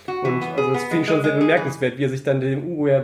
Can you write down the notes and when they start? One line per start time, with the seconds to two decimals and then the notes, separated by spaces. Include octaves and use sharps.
0.08 F#4
0.25 E3
0.41 B3
0.58 G#4
0.74 B3
0.91 G#3
1.08 G#3
1.24 G#3
1.41 G#4
1.57 E3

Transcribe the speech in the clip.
Und also das finde ich schon sehr bemerkenswert, wie er sich dann dem Ugo ja